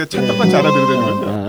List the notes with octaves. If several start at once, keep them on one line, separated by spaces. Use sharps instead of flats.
G3 B4
G3
F#3
G3 C5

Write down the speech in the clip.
네. 찰떡같이 알아들어야 되는 어, 거죠. 어.